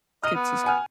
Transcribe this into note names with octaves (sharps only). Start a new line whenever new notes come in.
D#5 F6 D#7
B3
F#5 G#5 F6